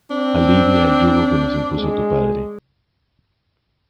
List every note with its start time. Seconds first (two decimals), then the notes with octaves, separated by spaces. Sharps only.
0.10 C4 D4
1.77 G#3